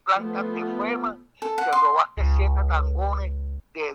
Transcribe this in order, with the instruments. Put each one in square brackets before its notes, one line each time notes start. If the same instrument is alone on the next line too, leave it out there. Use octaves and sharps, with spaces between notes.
[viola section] F3 A3 B3
[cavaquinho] A4
F#5
C6
[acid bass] C#2